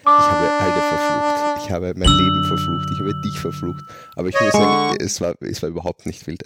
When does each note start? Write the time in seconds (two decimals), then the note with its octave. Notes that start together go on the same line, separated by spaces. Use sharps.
0.07 D4 D6
2.05 F#2 D3 E6 F#7
4.35 C#5 D#5
4.54 D3 G#3 C#6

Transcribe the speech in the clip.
Ich habe alle verflucht. Ich habe mein Leben verflucht. Ich habe dich verflucht. Aber ich muss sagen, es war, es war überhaupt nicht wild.